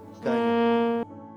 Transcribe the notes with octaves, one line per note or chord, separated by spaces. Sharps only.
A#3